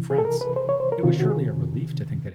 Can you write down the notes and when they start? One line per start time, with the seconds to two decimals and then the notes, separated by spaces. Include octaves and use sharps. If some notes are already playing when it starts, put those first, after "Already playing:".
Already playing: C3 E3
0.10 G#4
0.18 A4
0.25 A#4
0.41 B4
0.56 C5
0.69 C#5
0.80 C5
0.92 A#4
1.03 C3 D#3 F4
1.20 F#4
1.30 G#4